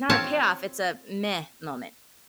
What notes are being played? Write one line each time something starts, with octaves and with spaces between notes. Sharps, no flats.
C4 F4 C#5 F5 A5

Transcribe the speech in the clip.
not a payoff, it's a meh moment.